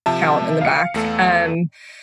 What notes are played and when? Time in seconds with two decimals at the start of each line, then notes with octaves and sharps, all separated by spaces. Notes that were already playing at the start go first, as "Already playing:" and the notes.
0.06 C3 F3 E5 A5
0.61 F5 C#7
0.94 E2 A3 A4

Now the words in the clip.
count in the back. Um,